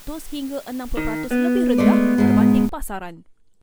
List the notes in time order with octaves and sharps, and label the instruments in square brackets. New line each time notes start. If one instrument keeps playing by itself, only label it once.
[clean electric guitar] D#3
B3
[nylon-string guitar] G#3 A3 D5
G#2 B2 G#3